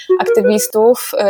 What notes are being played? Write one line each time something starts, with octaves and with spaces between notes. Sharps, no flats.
F#4
A#4
B4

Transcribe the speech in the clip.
aktywistów,